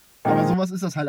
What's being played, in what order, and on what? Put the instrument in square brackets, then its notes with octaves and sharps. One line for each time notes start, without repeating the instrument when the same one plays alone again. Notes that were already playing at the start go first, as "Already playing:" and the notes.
[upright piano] A#2 F3 G#3 D#4 A#4 [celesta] D#5 G5